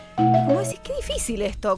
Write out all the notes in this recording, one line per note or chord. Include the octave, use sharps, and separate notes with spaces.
B2 A3 E4 F#5
E5
C#5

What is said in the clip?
Y como decís, qué difícil esto.